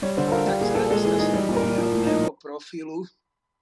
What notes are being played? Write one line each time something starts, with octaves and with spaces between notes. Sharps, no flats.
G3 C#5
D3 C5
A4
F4 A#4
G3 G4
A#2 G#4
A#2 A4
G#3 A4
E3 G#4
D#4 G#4
G3
A#2
A#4
A#2
F3
A2
D#4